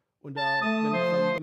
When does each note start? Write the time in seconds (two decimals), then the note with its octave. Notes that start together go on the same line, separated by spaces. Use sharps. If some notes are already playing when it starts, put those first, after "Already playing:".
0.37 A5
0.62 A3 D#6
0.93 F3 C5